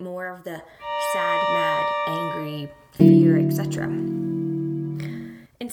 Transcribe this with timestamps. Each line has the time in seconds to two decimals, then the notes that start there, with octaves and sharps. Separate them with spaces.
0.83 D5 A#5
3.00 D3 F#3 A#3 E4